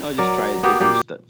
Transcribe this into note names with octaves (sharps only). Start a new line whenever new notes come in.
F#3 A#4 D5
A#3 B3 F#4 G4
A#2 A#3 G4 D5